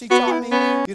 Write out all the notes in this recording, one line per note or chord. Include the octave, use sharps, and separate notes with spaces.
B3 F#4
F#4
E4
B3 C#4